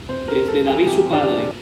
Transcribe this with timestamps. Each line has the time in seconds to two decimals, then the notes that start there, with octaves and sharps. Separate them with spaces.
0.09 C3 C5
0.28 C4 A#4
0.48 G#3 A4
0.67 E3 G#4
0.87 C3 G4
1.06 C4
1.13 D4
1.26 G#3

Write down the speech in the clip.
de, David su padre,